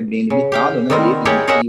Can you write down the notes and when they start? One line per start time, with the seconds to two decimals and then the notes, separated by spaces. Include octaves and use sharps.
0.30 C#3
0.52 G4 F5 G5
0.90 D#3 G3 B3 C4 A#4
1.25 E4 G4 G#4 A#4 C#5 D5
1.48 G#4 A#4 C#5 D#5 E5 F#5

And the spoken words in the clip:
bem limitado, né? Ele e